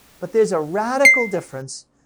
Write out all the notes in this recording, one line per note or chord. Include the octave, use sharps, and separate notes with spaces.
C7